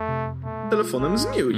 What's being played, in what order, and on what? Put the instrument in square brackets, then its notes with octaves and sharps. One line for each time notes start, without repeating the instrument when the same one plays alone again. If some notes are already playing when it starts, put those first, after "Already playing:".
Already playing: [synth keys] F2 [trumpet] A3
[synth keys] C3
F2
[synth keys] B2 [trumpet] A3
[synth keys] G#3
F4
[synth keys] G#1 [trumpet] G#3
[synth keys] G#2